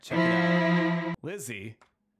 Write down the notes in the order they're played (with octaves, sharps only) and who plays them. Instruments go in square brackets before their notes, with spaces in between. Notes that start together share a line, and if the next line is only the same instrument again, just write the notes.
[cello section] F3 E4